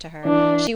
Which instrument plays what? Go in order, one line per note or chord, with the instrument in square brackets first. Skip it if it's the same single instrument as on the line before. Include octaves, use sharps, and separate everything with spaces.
[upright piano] E3 [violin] D4